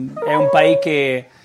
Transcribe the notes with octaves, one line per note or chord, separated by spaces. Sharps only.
D#5
A#4
A#5
B5
C#5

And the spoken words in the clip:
es un país que